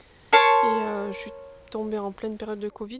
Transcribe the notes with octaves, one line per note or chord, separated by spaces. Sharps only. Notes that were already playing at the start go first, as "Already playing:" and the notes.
A#4 C#5 A5 C6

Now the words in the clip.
Et je suis tombée en pleine période de Covid.